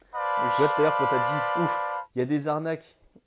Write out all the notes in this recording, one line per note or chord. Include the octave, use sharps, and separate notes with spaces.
B4 C5 D5 F5 A5 B5